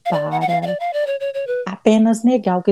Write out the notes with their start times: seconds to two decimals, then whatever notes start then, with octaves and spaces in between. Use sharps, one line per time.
0.06 F5
0.13 D5
0.31 F#5
0.41 F#5
0.49 F5
0.62 F5
0.67 D5
0.80 F5
0.93 D5
1.07 C#5
1.20 C#5
1.34 C#5
1.47 B4